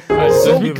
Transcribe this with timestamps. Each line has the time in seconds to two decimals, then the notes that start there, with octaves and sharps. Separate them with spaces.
0.10 G#4
0.20 A#4
0.30 C5
0.40 C#5